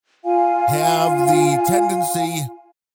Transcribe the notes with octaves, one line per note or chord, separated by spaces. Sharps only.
F4 F5 G#5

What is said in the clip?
have the tendency